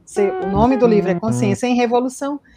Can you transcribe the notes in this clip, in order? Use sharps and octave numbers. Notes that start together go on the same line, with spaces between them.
F#4
G4
D2
G#4
F3
B2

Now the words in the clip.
Você, o nome do livro é Consciência em Revolução,